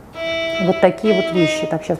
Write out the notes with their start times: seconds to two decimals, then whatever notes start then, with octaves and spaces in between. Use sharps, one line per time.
0.16 E4
1.05 E4
1.34 D#4